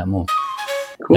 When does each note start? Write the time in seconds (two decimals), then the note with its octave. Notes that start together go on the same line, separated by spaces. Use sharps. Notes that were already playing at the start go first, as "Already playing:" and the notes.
0.28 D#6
0.38 C#6
0.48 C6
0.58 G#5
0.68 C#5